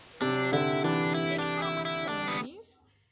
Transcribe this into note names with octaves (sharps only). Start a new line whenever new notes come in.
C3 D4
D3 E4
E3 D4
E4
D4
E4
E4
D4
B3